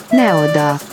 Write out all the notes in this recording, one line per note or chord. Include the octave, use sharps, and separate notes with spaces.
E5
D5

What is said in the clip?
Ne oda,